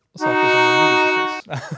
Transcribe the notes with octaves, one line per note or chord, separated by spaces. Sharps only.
D#4 F#4